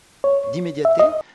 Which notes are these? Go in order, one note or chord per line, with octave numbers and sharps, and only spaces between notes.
C#5
E5
D#5